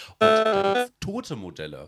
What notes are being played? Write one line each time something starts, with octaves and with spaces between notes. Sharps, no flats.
A3
A3
G3
G3
B3